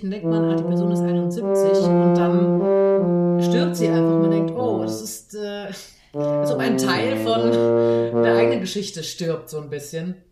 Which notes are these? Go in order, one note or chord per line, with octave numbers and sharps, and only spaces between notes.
E3
F3
G3
F3
F3
G3
F3
E3
A2
D3
C3
A2
A#2
A#2